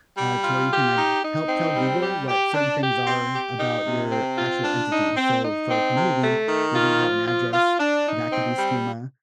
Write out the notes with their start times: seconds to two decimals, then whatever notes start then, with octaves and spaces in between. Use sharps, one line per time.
0.18 G3
0.44 F4
0.70 G4
0.97 D#4
1.23 D#4
1.49 C4
1.76 G3
2.01 G4
2.28 G4
2.54 D4
2.80 G4
3.07 C4
3.33 G4
3.59 D#4
3.86 C3
4.12 C4
4.38 F4
4.64 D4
4.91 D#4
5.17 C4
5.43 D#4
5.70 C4
5.96 C3
6.22 A3
6.48 D#3
6.74 F4
7.00 F3
7.27 F4
7.53 F4
7.79 D4
8.06 D#4
8.32 C4
8.58 G3